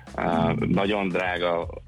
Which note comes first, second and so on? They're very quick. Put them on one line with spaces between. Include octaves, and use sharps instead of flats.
B3 A3 D#3 B2